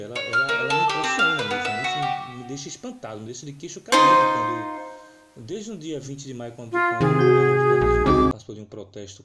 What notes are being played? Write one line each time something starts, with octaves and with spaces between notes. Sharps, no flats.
C#5
F6
A#3
A4
G4
C4
F5
B4
B3
E5
F#4
G4
D#4 F4 C5
F4
C3 D#3 G#4
F#4 G6
A#1
C#2 C4 D#4 F#4 D6